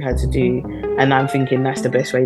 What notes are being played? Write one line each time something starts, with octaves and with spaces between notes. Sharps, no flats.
C2
F#3
G#2
G#4
A4
F5
A#6
G4
A3
B6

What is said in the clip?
had to do, and I'm thinking that's the best way